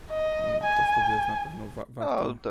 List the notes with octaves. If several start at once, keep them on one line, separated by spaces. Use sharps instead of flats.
D#5
G#5